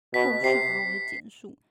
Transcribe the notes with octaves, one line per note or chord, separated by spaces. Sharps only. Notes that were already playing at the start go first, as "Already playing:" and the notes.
B2 B6
C3 C7